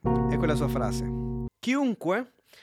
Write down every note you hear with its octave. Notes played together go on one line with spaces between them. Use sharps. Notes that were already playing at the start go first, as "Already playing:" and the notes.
A1 C3 A#3 F#4 A#5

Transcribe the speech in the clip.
ecco la sua frase, chiunque